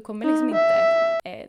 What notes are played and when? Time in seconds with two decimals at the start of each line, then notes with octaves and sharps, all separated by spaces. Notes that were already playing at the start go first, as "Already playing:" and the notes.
0.24 D#4
0.54 E5